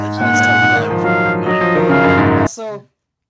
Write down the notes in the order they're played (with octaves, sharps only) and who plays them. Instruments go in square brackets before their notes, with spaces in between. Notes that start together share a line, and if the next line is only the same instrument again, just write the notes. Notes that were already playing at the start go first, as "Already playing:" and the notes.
Already playing: [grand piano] G#2
[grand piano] A#2 [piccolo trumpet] F#5
[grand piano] G#2
A#2
G#2
D#3
F3
[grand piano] F#3 [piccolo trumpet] F5
[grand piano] F3
[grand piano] F#3 [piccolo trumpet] D#5
[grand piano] F3
D#3
[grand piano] C#3 [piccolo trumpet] F5
[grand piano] F#2
G#2